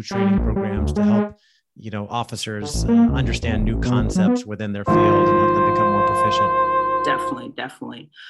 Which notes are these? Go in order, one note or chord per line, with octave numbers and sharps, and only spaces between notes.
G3
A#1
G3
D2
G#3
D3
A1
A#3
C#2
A#1
E2
E1
A1
B2
G#1
F#3
B3
G#1 F3 C5